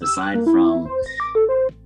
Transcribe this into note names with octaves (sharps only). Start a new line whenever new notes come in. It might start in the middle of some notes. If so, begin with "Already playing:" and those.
E6
F#6
A#3
E4
E4
C5
A#6
D6
A4
C5